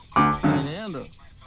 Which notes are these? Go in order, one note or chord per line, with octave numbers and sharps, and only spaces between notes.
D2 D3 D6
G#1 F#2 D3